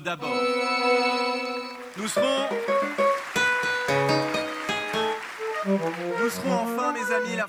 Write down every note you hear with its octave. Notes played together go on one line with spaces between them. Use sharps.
B3 C4 B4 E6 C#7
D5
D#5
A#4
C#5
D4
C#5
B4
B4
C#3
D#4
D#5
G#4
A3
A4
D#5
G3
E3
F3
A#4
F#2
F#3
A#3
D4
B4
F#3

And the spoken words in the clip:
d'abord. Nous serons Nous serons enfin, mes amis, la